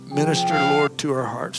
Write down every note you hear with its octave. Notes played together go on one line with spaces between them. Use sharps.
F3 G#4 G5
F5